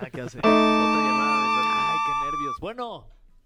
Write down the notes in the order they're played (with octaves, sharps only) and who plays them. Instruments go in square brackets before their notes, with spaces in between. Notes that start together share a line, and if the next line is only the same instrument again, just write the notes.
[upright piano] A3 D#4 [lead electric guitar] A5 [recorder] D6